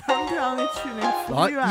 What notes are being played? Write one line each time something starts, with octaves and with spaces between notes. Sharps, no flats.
F#4 C5 A#5
C#4
D#5
G3
G#3 F4 G5 G#5